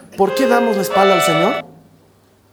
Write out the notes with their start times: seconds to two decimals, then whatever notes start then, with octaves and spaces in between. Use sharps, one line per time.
0.24 G#4 C5
0.90 D5 E5 F#5